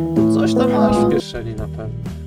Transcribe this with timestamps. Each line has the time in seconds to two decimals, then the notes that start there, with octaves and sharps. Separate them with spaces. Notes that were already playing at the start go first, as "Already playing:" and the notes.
Already playing: E3
0.16 A2
0.56 B3
0.95 F4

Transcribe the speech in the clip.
Coś tam masz w kieszeni na pewno.